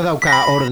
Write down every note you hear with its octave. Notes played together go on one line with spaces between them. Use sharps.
B6
A#6
B5